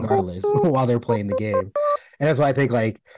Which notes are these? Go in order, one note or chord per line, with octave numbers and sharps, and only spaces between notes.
G4
G#4
A#4
C5
C5
D5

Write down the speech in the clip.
regardless while they're playing the game. And that's why I think like